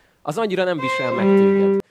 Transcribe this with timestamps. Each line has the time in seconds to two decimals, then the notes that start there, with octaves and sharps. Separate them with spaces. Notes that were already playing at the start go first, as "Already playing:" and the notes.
0.79 C5
1.16 G3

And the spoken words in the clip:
az annyira nem visel meg téged.